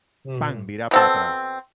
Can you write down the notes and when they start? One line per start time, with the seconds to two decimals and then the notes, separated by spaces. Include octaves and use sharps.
0.91 B2 C4 A4